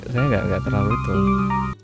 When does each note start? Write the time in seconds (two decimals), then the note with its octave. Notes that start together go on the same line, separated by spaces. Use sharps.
0.18 C2 D6 F6
0.42 C2
0.66 C3
0.81 D6
0.90 C2 C6 D#6
1.14 G3
1.27 D6
1.38 C2 D#6
1.50 A#5 D6